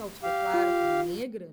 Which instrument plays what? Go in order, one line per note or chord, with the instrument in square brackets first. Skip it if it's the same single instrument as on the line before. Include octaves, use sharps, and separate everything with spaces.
[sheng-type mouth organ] G4 F5
[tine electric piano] F4